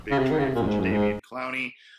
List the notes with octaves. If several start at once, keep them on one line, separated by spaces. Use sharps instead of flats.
C#3
C3
D#3
C#3
C3
A#2
F#2
G#2
F#2
G#2